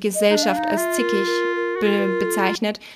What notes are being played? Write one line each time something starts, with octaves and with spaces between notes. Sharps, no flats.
D#5
D#4
D4
F5
D#4
E5
F4
A#4
A#4
A#4
F#4
F4 A4
B4
A#4
A4